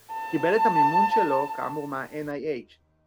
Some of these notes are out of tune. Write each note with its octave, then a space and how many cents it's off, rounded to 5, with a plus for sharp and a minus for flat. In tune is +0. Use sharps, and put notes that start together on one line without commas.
A5 +20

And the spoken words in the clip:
קיבל את המימון שלו, כאמור, מה-NIH.